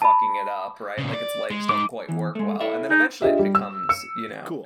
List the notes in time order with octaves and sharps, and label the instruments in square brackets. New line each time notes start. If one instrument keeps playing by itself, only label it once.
[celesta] A5 B5
[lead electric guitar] A#2 C#3
D5
G#3
[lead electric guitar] G#3 D#4 [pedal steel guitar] D6
[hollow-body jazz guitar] E2 E3
G#3 A3
E4 A4 E5
[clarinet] D#4 [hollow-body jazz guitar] G#4
[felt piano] D4 F4 G4 G#4 D#5 E5
G3
E6
E6 C#7